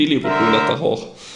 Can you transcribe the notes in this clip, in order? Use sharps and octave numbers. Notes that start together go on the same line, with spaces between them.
D3 A#4 C5 E5